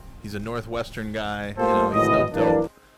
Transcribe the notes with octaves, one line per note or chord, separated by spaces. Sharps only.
A3 A#3 F4 G4 A4 C5
G#1 A2 E3 F#3 D#5
E3 F#3 A#3 D4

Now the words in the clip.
He's a Northwestern guy, you know, he's no dope.